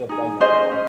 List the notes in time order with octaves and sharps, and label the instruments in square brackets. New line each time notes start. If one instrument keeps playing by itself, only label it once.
[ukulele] D#4 G#4
C#4 G#4 C5 D#5
C#4